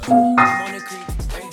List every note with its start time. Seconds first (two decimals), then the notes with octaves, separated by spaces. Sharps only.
0.07 B3 F5
0.38 G5 D#6 A6 A#6 C7